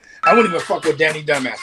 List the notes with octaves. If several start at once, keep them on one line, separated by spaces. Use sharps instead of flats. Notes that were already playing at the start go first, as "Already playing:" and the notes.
E6 F#6 G#6 E7